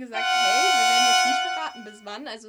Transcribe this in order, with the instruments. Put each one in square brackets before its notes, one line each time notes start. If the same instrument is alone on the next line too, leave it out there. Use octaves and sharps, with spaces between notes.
[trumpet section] F4 F#5